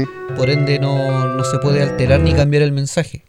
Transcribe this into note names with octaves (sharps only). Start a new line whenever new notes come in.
F#4
C3
C7
E5
C5
D6
E6
B1
A#6
E2
D#1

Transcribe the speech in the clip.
por ende no, no se puede alterar ni cambiar el mensaje.